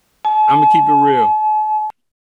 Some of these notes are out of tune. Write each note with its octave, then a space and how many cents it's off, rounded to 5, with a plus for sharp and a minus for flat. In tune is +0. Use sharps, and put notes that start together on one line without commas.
A5 -45